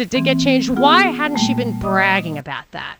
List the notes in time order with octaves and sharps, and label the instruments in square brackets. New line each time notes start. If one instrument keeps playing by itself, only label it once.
[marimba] E3 A#3 C4
B3 F4 G#4 F#5
A#2 G3 A3 A#3
D#5 D6 D#6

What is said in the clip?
It did get changed. Why hadn't she been bragging about that?